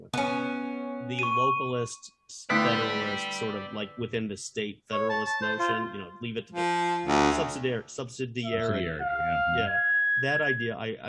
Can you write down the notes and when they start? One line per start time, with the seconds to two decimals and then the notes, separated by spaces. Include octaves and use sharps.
0.14 B3 C#4
1.19 C#6 D#7
2.50 D3 A3 B3 E4 D5 G5 E6 B6
4.92 C#5
5.09 A5
5.26 A5
5.42 C5
5.59 F4
6.51 F3
7.05 D2
8.45 E5
9.02 F5
9.68 G#6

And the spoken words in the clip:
with it. The localist federalist sort of like within the state federalist notion, you know, leave it to the subsidiary subsidiarity. subsidiarity yeah. Mm-hmm. yeah that idea I,